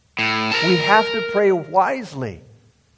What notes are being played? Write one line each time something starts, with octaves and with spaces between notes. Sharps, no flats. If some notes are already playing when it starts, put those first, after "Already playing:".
A2
A#4 A5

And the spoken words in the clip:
We have to pray wisely.